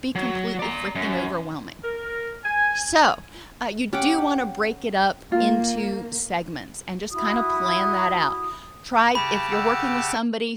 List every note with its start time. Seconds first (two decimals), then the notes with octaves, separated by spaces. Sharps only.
0.15 F#3
0.59 D5 A#5
0.95 F#2
1.83 A#4
2.43 G#5
3.93 C#4 G4 F#5 D6
5.32 A#3 F4
7.11 E4 F#4 D#6
9.15 C#3 G4 G5 A5 B5
9.52 F#5 G5 E6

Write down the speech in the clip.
be completely freaking overwhelming. So, uh, you do want to break it up into segments and just kind of plan that out. Try if you're working with somebody